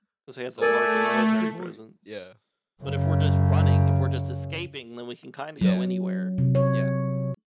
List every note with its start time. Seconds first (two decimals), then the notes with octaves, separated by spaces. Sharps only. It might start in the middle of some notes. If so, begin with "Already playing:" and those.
0.62 A3 A4 A#4 D5 G#5
2.83 F#2 C#3
5.61 F#3
6.38 C3
6.55 C#5